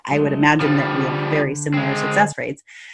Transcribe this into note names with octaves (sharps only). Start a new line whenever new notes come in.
F#3 G#3 A3
D3 F3 G3 B4
G#3 C4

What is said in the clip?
i would imagine that we have very similar success rates